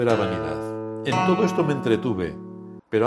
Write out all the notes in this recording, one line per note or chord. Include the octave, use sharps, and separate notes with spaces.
A2
F#3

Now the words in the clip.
era vanidad. En todo esto me entretuve, pero